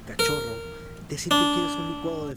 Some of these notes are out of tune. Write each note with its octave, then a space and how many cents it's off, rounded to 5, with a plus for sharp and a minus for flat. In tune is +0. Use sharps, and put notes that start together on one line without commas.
A#4 -15
D4 -15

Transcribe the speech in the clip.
cachorro, decir que quieres un licuado de